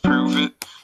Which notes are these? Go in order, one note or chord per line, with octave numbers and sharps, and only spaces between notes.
F#3 B3 D4